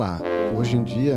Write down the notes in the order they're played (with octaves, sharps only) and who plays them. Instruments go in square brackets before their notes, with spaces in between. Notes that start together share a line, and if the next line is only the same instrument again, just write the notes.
[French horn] F2 [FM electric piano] D4
[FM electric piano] G#3
[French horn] F#2 [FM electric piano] F4
[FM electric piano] B2
D4